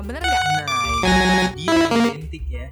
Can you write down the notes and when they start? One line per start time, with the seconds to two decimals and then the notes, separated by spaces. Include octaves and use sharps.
0.24 F#5
0.68 D6
1.03 F#3 G#5 A#6
1.68 E4
1.91 A#3